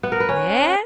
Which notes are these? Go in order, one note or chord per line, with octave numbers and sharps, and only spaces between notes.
B3
A#4
B4
C#4